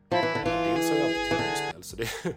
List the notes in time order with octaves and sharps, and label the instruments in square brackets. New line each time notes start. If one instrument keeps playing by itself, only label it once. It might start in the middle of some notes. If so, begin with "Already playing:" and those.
[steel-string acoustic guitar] F3 [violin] E4
[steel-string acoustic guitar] E3
D3
[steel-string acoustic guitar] E3 [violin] F4
[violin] G#4
[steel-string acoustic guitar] E3
D3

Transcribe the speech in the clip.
Ja, dels har jag alltid tyckt om spel så det,